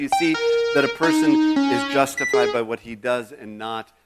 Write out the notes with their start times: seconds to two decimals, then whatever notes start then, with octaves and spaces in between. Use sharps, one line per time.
0.12 G5
0.34 A#4
1.03 D#4
1.56 C#4
2.17 B6
2.34 G#4